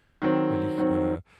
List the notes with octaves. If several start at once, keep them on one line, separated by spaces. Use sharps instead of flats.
D#3 F#3 C4
D#3 F#3 C4